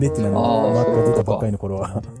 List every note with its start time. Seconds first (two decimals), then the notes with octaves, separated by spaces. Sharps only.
0.04 D#3
0.34 C#3
0.64 E3
0.92 D#3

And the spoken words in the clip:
レティナのあー Mac が出たばっかりの頃は、